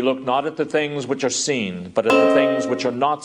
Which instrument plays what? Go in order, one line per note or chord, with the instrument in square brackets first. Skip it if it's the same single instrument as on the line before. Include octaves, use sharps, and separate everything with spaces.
[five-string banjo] C4 [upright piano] C#4 [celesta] A4 E7 [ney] D#5